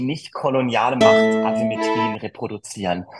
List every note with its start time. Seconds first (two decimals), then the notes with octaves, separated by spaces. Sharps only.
1.01 A2 A4 E5
1.76 E4 A4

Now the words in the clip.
nicht koloniale Machtasymmetrien reproduzieren.